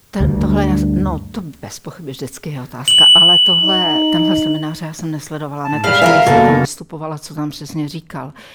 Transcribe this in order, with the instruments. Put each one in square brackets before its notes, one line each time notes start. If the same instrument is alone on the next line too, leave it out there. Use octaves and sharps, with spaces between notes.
[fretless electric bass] D2 G2
[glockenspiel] F#7
[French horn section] D#4
[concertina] A5
[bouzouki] A#2 G3 F5 [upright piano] G#3 [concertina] F6
[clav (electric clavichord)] E3 [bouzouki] F4 A#4 E5
[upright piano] F#1 F#3 B3 [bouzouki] A#3 [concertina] A4